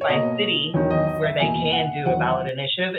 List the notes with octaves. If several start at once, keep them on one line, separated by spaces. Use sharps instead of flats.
C#5
B2 A#3 D#5
E2 D#3 F#3 C#5
D#5
D#5
E5
E2 B2 A#3 G#5
F#5
E2 D#3 F#3 F#5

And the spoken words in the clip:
by city where they can do a ballot initiative